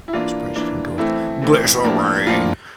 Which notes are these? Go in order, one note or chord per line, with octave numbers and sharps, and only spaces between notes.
E4
E3 A#3 D4 F4
E3 A#3 D4
E3 A3 C4 E4
E3 A3 C4
A2 F3 A#3 D4
A2 F3 A#3 D4 F4